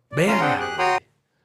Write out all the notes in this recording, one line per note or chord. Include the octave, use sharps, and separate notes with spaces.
D5
C#4 F4 F5 A#5 C6
C4 D4 G#4 F#5 G5
G4 G#4 F#6
F#4 C#5 G5 A#5 C6 D#6